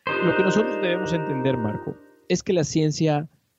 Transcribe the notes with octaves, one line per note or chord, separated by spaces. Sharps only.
D4 D#4 F4 G4 A#4 C5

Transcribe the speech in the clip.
lo que nosotros debemos entender, Marco, es que la ciencia